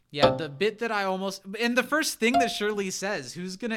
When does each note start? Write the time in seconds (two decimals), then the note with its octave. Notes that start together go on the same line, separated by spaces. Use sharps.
0.23 C3 D4
2.34 F5